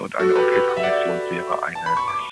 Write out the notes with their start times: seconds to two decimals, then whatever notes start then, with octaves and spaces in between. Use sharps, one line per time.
0.19 F#4 A4
0.35 G4 B4
0.52 G4 B4
0.69 F#5
0.77 E5
0.83 D5 F#5
1.75 A5
1.86 B5
1.97 C#6
2.08 D6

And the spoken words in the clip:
Und eine Enquete-Kommission wäre eine,